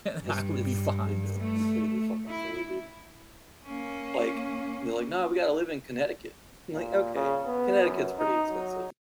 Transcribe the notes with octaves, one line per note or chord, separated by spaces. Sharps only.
G2
A3
E4
A#3 C#4
A#2
C#3
B3
F#2
D#4
F#3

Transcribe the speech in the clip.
I would be fine, it's dude. Completely fucking silly, dude. Like they're like, no, we gotta live in Connecticut. I'm like, okay, Connecticut's pretty expensive,